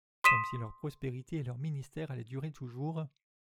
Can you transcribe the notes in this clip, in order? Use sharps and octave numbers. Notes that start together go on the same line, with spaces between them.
C6 D#6 B6 D#7 E7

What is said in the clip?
comme si leur prospérité et leur ministère allaient durer toujours.